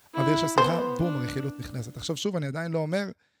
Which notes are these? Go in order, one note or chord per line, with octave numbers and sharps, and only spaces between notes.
E4
B3 C5
D4